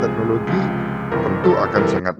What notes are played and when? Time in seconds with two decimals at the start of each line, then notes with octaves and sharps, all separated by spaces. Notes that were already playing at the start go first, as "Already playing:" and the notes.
Already playing: C#2 C3 F3 G#3 G#4
0.47 C#2 C3 F3 G#3
1.12 G1 F2 C3 E3 G3 A#4
1.44 A4
1.76 C3 E3 G3 A#4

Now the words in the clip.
teknologi tentu akan sangat